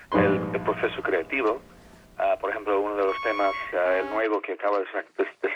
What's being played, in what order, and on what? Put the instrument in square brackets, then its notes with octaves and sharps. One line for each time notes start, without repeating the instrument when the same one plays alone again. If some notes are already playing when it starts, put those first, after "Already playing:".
[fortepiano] A#1 G#2 G3 B4 C6
[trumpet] C#6
C#4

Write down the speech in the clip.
el, el proceso creativo. Ah, por ejemplo, uno de los temas, ah, el nuevo que acabo de, sa- de-